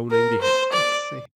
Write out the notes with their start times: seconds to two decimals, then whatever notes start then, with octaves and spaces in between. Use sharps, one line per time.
0.11 A#4
0.41 C5
0.72 D5